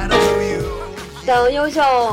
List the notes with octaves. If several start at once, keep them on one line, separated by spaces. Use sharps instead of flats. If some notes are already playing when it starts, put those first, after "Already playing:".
G#4 A#4 D5 D#5